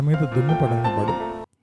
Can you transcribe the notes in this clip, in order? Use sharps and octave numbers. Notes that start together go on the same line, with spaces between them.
C4 F5
A#2
A3 G5
A#2
C4 A5
A#2
A#5
A3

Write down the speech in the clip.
మీద దుమ్ము పడనివ్వడు.